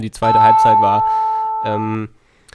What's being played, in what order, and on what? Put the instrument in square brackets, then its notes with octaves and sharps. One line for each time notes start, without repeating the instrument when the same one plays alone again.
[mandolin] A4 E6